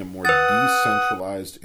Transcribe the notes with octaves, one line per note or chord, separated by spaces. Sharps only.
B4 F#5 D#6 A6